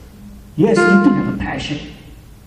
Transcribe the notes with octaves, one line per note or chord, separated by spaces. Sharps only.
F4